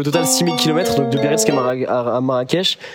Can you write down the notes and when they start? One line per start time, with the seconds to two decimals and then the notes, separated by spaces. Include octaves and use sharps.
0.12 C4 F#5 A#5 D6
0.47 B3 F#5 A#5 D6
0.81 A#3 A#4 C#5 F5
1.15 A3 A#4 C#5 F5
1.50 G4 A#4 D#5 F#5 A#5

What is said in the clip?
au total 6000 km donc de Biarritz à Mara- à à Marrakech